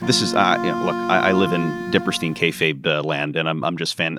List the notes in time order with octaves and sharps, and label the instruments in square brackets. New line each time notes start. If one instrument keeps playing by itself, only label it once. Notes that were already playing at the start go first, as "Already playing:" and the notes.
[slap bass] F#3 A#3 [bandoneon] F4